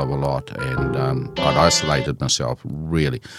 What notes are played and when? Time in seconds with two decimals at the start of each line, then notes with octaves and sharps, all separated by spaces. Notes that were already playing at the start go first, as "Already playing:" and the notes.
0.03 A4
0.58 B4 F6
0.77 C2 D#3 E3 F4 G4 G#4
1.37 E3 F#3 C4 D4 E4 C#5